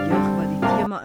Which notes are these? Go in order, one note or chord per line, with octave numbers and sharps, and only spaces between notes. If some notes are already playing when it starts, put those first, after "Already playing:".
Already playing: G2 D5 F5
D3 G3 C4
C3 A#3 D4 F5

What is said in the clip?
jeug wat die tema